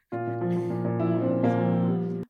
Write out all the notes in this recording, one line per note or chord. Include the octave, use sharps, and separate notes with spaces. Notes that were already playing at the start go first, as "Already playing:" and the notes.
A#2 F4
A#2
F3
F3
A#2
A#2
F3 E4
F3
C4
A#2
A#2 A#3
F3
F3
G3